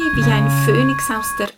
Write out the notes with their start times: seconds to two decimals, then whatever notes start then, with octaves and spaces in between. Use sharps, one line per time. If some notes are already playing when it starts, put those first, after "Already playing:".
Already playing: C#6 G#6
0.13 D3
0.21 C#3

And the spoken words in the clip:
wie ein Phönix aus der